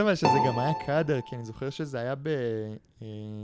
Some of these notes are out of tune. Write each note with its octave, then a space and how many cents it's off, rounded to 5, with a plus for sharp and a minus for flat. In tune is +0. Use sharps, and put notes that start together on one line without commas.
A5 +0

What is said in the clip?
אבל שזה גם היה קאדר, כי אני זוכר שזה היה ב...